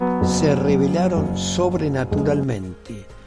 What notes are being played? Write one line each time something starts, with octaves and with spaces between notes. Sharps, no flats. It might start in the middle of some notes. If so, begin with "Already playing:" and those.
Already playing: F#3 B3
F#1
F#2
F#1
F#3
F#1 G#3